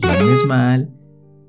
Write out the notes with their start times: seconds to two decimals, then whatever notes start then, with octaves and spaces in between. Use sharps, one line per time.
0.04 F#4
0.09 D4
0.15 C#5
0.20 G#4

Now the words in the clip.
duermes mal,